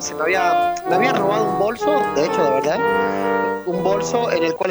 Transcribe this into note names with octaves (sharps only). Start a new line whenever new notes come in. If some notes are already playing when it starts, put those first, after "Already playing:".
Already playing: F2 D3
F4
C#2 C#3 E3 F#4
F#4
G2 D#3 G#4
A4
G2 D3 A#4
A#4
E2 C3 E3 B4
B4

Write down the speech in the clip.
se me había, me habían robado un bolso, de hecho, de verdad, oh. un bolso en el cual